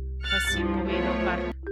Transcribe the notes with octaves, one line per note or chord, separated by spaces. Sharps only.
F6 F#6 A6 C#7
G2 F3
F3 A3 B3 C#5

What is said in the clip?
pa si povedal par.